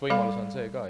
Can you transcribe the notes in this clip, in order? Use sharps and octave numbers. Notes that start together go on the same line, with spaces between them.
G3 A4 F5 B5